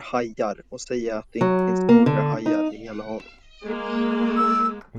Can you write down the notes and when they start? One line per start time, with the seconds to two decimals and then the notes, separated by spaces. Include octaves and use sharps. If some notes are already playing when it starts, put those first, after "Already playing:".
1.41 F#3
1.89 A#3
2.06 D3
2.46 D#4
3.64 G#3 A#3
4.36 E6